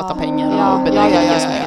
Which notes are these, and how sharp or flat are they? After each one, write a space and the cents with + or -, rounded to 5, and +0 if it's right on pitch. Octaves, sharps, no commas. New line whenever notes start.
C4 +0 D#4 -45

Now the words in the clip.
tvättar pengar och Ja, bedrägerier ja, ja, ja, ja, ja.